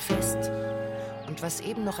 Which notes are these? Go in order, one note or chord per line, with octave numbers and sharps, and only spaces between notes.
A#1 A2 G3 C#5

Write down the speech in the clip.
fest. Und was eben noch